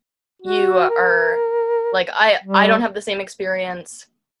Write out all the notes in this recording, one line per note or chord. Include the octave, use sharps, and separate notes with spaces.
F#4
A#4
G3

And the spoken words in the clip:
you are like I I don't have the same experience